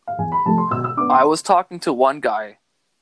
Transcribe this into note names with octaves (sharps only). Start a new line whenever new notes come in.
F5
E2 G#5
B5
C3 F3 A3 A5
C6
B2 E6
E6
B3 D4 D6
C6